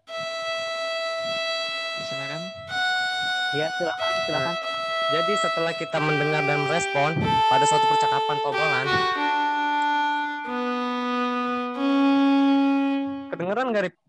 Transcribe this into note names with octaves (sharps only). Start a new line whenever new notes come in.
E5
F#5
E5
E5
G4
A4
G4
F#4
D4
B3
C#4